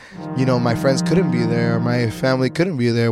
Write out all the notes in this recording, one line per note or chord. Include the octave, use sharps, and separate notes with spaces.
D#3 F3 G3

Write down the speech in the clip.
you know my friends couldn't be there, or my family couldn't be there.